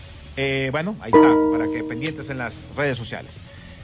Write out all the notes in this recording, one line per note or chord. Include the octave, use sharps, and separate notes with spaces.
D#4 A#4 B5